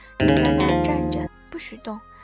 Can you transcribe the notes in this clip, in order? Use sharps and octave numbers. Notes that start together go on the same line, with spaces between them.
D#2 C3 D#3 G#3 D#4
C#3
C3
C#3
F#3
F3